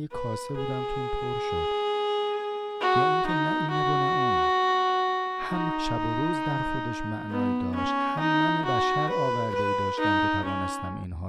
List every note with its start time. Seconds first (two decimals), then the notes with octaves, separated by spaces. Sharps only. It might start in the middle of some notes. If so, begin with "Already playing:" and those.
0.12 B4
0.57 G#4
2.81 F#4
3.26 D#4
3.71 F#4
5.50 D#4
7.30 B3
7.75 C#4
8.19 D#4
8.65 F#4
9.09 B4
9.55 B4
10.00 D#4
10.45 C#4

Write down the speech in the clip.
یه کاسه بودم تون پر شد. یا اینکه نه اینه و نه اون. هم شب و روز در خودش معنایی داشت هم من بشر آورده ای داشتم که توانستم اینها